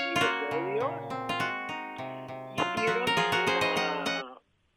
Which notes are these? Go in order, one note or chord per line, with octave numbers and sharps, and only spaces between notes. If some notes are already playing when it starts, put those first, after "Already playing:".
Already playing: C#4 C#5 F5
F4
A#3 F#4
C#3
A#2
C4
F4
G#3 F#4
D#4
C3
C3
F#3 F4
F4
F#3 F#4
A#4
F3 F4 G#4
F#4 A#4
C#4 G#4 C5
C5 D#5
F3 D#5 F#5
C#4 D#5 F#5